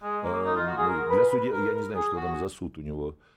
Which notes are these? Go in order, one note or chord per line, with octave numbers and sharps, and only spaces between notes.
G#3
A#3
D#4
F4
F#4
G#4
A#4
B4
B4
A#4
G#4
F#4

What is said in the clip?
Э, для судья, я не знаю, что там за суд у него,